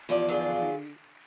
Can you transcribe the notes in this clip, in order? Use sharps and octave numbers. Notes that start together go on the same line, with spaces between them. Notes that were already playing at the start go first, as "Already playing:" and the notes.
E2 F3 E4 G4 D5
F#3 F4 G#4